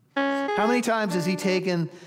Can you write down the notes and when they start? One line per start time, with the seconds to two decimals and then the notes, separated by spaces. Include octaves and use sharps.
0.16 C#4
0.48 G#4
1.10 D4
1.41 D4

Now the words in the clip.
How many times has He taken